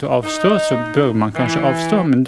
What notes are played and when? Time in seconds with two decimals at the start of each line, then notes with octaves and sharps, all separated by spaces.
0.23 D#4
1.35 E3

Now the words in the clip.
til å avstå, så bør man kanskje avstå. Men